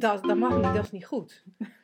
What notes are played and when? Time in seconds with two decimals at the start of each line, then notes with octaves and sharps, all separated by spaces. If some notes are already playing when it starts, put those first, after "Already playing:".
0.24 C4 F4
0.50 F2 G#2 F#3 A4 C#5 D6
0.64 G5 C6 E6 A6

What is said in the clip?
Dat, dat mag niet, dat is niet goed.